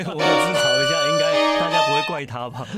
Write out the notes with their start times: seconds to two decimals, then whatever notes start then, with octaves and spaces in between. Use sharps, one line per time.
0.19 F3 C#4 D#4 F#4 A#4 D5
0.54 D5 F#6
1.33 D#4 G#4 D#5
1.71 D#5 A5